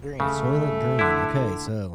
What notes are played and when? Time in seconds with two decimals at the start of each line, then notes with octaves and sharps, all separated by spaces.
0.20 C#3 A3
0.99 D3 E4